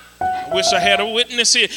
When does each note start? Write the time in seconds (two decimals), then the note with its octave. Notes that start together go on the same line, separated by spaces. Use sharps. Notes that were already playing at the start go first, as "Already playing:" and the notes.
0.21 F#5
0.51 E5
0.67 F5
0.82 F5